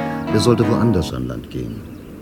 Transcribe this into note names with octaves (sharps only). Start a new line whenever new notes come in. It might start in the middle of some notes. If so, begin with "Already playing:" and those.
Already playing: D#3 A#3 C#4
F#2 D#3 A#3 E4
C#3 G#3 B3 D#4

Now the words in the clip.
der sollte woanders an Land gehen.